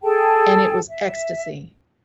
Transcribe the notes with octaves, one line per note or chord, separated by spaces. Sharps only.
G#4 A4 G5 A5
E5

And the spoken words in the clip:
And it was ecstasy